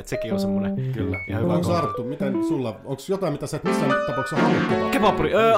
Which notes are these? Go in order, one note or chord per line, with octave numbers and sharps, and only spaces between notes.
D#5
G3
C3
F#2
C#7
G2
F3
G2
D6
B4
G3
E4
G3 A3 C4 G4 A4
D5 D#6 F#6
D3 D#3 F3 F#3 A#3 C#4
A3 F#4 C#5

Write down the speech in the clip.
että sekin on semmoinen Kyllä. ihan hyvä No, onko Arttu, miten sulla, onko jotain, mitä sä et missään tapauksessa halua kebabia? Kebabpuri, öö,